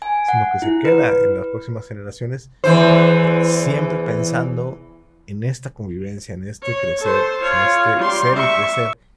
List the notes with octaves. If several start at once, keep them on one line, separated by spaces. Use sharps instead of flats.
G#5
F#5
E4
B4
E2 E3 C5
C#5
A4 C5
F4 C#5
G3 C6
E5 C#6